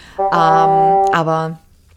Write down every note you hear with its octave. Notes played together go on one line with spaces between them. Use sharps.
G3
G3